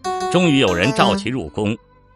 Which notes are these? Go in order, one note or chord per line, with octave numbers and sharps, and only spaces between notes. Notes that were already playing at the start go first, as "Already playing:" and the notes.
F#4
F#4
D#4
A3
G3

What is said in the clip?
终于有人召其入宫，